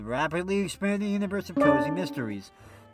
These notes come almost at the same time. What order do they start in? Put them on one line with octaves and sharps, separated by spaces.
C#4 D5 D4